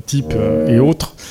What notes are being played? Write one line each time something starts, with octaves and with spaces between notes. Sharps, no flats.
D#2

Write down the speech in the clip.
type euh, et autres,